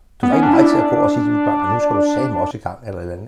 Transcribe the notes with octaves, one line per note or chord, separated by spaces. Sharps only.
B3
C#4
D4
E4
D4